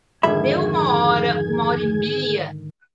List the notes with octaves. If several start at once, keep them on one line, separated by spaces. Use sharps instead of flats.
F2 G#2 D3 D#3 G#4 E5 B5 G#6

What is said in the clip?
deu uma hora, uma hora e meia,